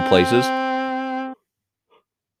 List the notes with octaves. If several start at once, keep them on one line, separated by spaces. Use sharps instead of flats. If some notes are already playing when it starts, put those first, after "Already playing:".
Already playing: C4